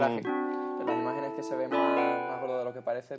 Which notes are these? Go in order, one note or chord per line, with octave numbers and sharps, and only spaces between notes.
C4 D4 F#4
E4 A4 A5
C#4 F4 A4 D5 G#5 B5
B4 F#5 G5